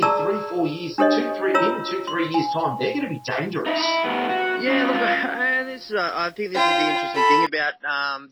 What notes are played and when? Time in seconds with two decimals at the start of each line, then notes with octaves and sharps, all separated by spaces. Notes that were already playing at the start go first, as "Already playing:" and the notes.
0.02 G#4 D5 A5 A#5 C#6 E6
0.98 D4 G4 A4 C#5 D#5
1.54 F4 C#5 A#5 E6
2.07 C6
2.34 G#5
3.66 D#4 E5
3.79 E4
4.05 D2 B3
4.30 F#4
4.68 C#4 F4
4.94 G#3 F4
6.54 F4 G5
7.15 A4 B5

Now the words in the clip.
in three four years, two three in two three years time, they're going to be dangerous. Yeah, look, and this is, uh, I think this is the interesting thing about um,